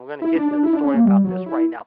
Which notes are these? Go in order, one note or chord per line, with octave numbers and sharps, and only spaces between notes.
E4
D4
D4
E4
D4
C#4
A#3
G3
F#3
E4